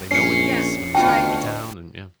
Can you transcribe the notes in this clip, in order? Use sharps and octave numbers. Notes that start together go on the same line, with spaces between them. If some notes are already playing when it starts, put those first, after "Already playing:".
A#1 C#4 C7 C#7
D2 B2 F4 F#4 G5